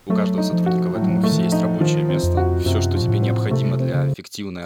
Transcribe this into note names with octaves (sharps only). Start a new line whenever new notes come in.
F#3 A3
D#4
F3
F#4
A2
F#3
F3
F#3
A3
D#3
F3
D#4
D#3 F3
C4
F2
F#4
F#2 C3
F3
A#2
A2
C4
C3 A3
C4
C#3